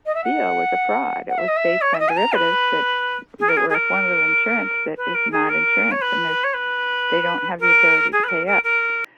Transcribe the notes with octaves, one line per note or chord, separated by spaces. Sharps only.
D#5
E5
F#5
F#5
E5
D#5
E5
C#5
E5
D#5
G#5
A#5
B4
G#4
A#4
G#4
G#4
A#4
B4
A#4
G#4
A#4
C#5
B4
C#5
B4
A#4
G#4
B4
A#4
A#4
A#4